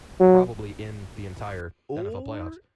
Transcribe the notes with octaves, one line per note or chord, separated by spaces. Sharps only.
F#3